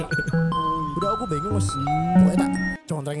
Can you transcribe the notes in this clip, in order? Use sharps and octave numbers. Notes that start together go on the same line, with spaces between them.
F#6
E3
C6
E6
G2
E6
F#5
F#3
C#4
A#6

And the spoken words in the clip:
Oh, gitu. udah aku bingung wis pokoknya tak contreng